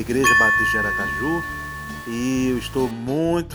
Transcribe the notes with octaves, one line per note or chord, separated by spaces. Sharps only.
C#6 A6 D#7